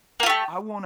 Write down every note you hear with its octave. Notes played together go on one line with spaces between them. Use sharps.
A3 A#3 F4 G4